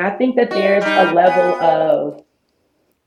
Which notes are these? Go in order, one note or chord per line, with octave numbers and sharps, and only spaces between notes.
F#4 D#5
G3 D#4
B3 G#5
C5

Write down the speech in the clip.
I think that there's a level of